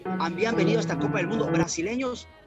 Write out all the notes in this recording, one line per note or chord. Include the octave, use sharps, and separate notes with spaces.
F#3
E3
C#3
D3
D3
E3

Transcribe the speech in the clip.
habían venido a esta Copa del Mundo, brasileños,